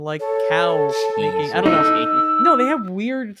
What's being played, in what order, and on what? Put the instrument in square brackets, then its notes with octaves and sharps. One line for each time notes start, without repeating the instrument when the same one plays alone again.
[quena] A4 [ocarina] C#5
[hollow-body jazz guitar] D#4 [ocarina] E6